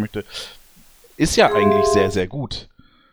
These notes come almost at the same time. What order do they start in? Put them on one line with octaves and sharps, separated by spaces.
G#4 C6 G4 F5 E5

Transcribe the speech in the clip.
möchte, ist ja eigentlich sehr, sehr gut.